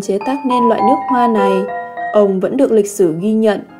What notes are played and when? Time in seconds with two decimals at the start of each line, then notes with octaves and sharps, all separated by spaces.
0.21 A5
0.50 B5
0.79 G5
1.08 B5
1.38 B4
1.68 F5
1.97 F5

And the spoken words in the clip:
chế tác nên loại nước hoa này, ông vẫn được lịch sử ghi nhận